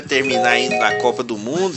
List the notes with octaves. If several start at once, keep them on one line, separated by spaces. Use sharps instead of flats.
G#4
D#7
C5 F#5
G#4 C#7
F7
D#5 F#5 D#7
C#7
G#4 A#6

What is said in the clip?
Terminar indo na Copa do Mundo.